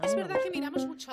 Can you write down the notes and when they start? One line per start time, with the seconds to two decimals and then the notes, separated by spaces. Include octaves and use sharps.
0.03 C#5
0.35 C5
0.55 C#4
0.76 C4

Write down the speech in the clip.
Es mí verdad que miramos mucho